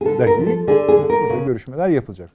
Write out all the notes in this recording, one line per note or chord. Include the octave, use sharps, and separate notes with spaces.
G#4
D3 A4
A#4
F3
A4
D3 G#4
G#4
D3
A#4
C#3